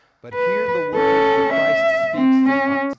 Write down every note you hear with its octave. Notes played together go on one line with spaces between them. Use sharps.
B4
C#4 A4
E5
C4
C#4